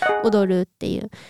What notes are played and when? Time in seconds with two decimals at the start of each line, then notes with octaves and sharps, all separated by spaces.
0.02 F#5
0.06 D#5
0.09 G#4